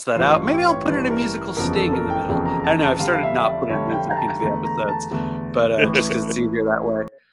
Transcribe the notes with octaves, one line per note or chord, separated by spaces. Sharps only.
A1 G2 E3 F4
F4
G4
C#5
A1 G2 E3 D5
A#4
F1 E2 C#3 F3 A#4
A4
A#4
G5
F1 E2 C#3 F3 G5
A#5
A#5
A5
A5
F2 D3 G3 F5
F5
E5
E5
D5
F2 D3 G3 C#5
G5
A#5
A5
E2 D3 A3 A#5
A#5
A5
E2 D3 A3
A1 A2 E3